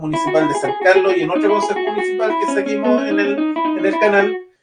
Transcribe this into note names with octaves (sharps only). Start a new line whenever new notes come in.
E4
F#4
E4
G#4
F#4
G#4
F#4
G#4
F#4
D#4
E4
G#4
F#4
G#4
F#4
E4
C#4
C#4
B3
C#4
D#4
C#4
D#4
E4
D#4
D#4
E4
G#4
F#4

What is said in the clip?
Municipal de San Carlos y en otro Consejo Municipal que seguimos en el, en el canal,